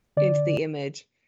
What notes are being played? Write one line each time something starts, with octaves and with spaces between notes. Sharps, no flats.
D3 D5